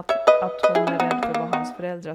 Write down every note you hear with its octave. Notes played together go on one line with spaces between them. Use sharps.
C#5 E5
B4 D#5
B4 D#5
E4 G#4
C#4 E4
B3 D#4
B3
A#3
A#3
B3 D#4